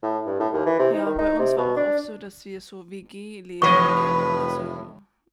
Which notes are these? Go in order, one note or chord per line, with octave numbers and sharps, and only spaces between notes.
A2
G2
A2
D#2
E3
C3
D#4
D#3
D#4
C3
B2
D4
F1 A2 E3 B4 D#5 C#6